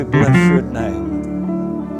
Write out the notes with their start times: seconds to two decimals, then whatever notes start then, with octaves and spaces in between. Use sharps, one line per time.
0.14 D3
0.20 A2
0.27 C3
0.34 F3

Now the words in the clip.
We bless your name.